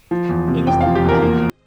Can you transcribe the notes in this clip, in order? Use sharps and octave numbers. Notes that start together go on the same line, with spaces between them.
F3
E2
C3
F1 G5
F5
F3
G4
E2 A#4
A#3